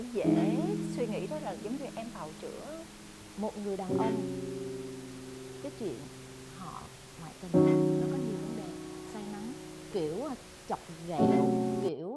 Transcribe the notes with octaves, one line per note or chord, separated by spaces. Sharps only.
E3 G#3 D#4
C3 F#3 C#4
D#3 F#3 C#4
C3 F#3 A3 C#4 F#4